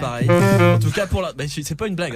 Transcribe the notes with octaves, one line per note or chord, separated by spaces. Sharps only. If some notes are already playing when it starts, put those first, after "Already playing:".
A#2
F3
A#2 G3
A#2
A2 F3
A#2
A2